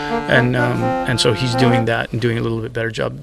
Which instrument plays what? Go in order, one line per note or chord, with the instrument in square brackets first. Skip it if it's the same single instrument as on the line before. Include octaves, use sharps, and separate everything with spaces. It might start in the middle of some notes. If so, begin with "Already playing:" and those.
Already playing: [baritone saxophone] D3
[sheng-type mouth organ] A#3
A#3
[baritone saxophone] F3 [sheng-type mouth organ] D4
[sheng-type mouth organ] C4
C4
A#3
C4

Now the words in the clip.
And um, and so he's doing that and doing a little bit better job.